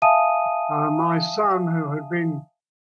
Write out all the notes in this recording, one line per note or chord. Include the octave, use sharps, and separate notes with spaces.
E5 F5 G#5 A5 D#6 D#7